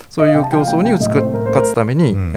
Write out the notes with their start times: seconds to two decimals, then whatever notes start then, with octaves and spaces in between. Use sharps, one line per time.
0.19 D#5
0.27 F5
0.35 C3 G5
0.43 A5
0.51 F3 G5
0.60 F5
0.68 A3 G5
0.85 C3 G5
1.00 A2 D#5
1.17 A3 C5
1.33 A2 A#4
1.46 A3 C5
1.57 A#4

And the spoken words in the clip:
そういう競争に打ち勝つために、うん。